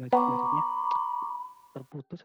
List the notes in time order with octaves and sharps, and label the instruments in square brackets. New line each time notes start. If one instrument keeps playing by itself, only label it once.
[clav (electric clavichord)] B3 [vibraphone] A#5 C#6 D6 [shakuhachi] B5